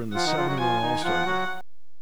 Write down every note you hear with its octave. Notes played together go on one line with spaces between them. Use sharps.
F3 F4 F#5
D#3 D#4
F3 F4
F#3 F#4
F3 F4 G#5
D#3 D#4
F3 F4 F#5
F#3 F#4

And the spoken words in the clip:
in the 71 All Star game.